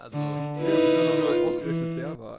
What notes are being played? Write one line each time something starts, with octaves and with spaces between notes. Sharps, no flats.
D3
D#4 E4 B4
F4
E3